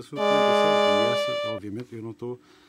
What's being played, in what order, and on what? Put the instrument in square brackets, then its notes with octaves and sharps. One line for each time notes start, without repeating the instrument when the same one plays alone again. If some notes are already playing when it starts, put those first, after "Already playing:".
[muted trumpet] G#3 [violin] D5